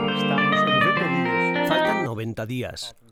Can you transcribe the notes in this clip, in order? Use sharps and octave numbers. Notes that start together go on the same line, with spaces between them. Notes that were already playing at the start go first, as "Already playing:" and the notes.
Already playing: D3 G3 A#3
C5
D5
D#5
D#5
D5
F3 C4 C5
A#4
D4
D#4
G4